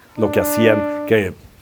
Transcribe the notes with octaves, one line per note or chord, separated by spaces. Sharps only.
D4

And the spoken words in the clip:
lo que hacían, que